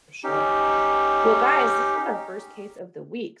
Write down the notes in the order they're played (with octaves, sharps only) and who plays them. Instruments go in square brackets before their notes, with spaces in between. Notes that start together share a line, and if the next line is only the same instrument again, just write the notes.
[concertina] C#4 D#4 G4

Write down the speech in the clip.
For sure. Well, guys, this is our first case of the week.